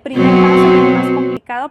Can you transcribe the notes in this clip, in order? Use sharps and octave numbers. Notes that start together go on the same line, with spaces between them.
B2 F#3 C4